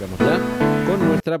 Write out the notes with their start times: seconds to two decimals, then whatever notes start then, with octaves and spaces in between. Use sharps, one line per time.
0.20 B2 A3 B3 E4 A4
0.60 D3 A3 E4 A4
1.00 A2 E3 G3 B3